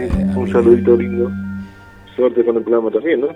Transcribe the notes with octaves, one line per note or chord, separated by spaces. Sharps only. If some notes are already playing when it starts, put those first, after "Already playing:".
F#2 G3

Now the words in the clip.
Eh, un saludito lindo. Suerte con el programa también, ¿no?